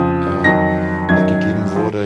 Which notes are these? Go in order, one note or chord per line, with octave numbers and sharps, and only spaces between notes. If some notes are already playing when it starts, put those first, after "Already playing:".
Already playing: F2 C#3 F3 D#6
F2 D#3 F#3 A#6
F#2 D#3 F#3 G#6
F3